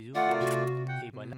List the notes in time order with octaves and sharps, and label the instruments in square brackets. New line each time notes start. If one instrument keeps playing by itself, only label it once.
[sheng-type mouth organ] A3 F4 D5 [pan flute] F#5
[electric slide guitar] F#4 A#4
[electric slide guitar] C3 [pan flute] F#4
[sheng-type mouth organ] F#5 G5